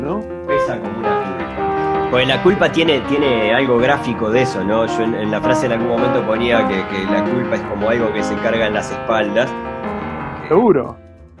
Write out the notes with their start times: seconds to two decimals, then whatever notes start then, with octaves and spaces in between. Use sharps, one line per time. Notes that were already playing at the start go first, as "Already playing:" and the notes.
Already playing: F3
0.12 C4
0.30 F3
0.48 F3 C5
0.66 F3
0.84 G2
1.03 C3 G#4
1.21 C3
1.40 C2
1.58 D#3 G4
1.77 D#3
1.95 C2
2.13 G3
2.31 G3
2.50 G3
2.68 G3
2.86 G2
3.04 C#4
3.22 A#3 F4
3.42 A#3
3.60 C#4
3.79 D#3
3.97 A#3
4.14 F2
4.32 D#3 G4
4.51 A#3
4.70 D#3
4.88 D#3 F4
5.06 D#3
5.25 D#3
5.43 C#2 D#4
5.62 C3
5.80 F3
5.97 C3 C#4
6.17 A#3
6.35 C#2
6.53 G#2 C4
6.72 G#3
6.90 G#3
7.07 G#2 D#4
7.26 F3
7.44 G#2
7.63 F1
7.81 G#3
7.99 D#3
8.18 G#3 C4
8.37 G#3
8.54 D#2
8.73 C3
8.91 C3
9.10 F3
9.28 A#3
9.47 A#3
9.65 C3
9.83 F1 G#3
10.01 D#2
10.20 C#3